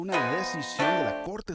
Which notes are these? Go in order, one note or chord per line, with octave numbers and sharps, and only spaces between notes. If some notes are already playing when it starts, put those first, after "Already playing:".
F3 G#3 B3 D#4
F3 A3 D4 G4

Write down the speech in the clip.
una decisión de la Corte